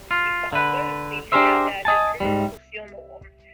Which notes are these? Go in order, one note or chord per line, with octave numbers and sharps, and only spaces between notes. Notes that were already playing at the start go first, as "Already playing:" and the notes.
F4
D3 B4
D4 G4 G#4 A#4 C5 E5
D#5 G#5 A5
G#2 C3 G3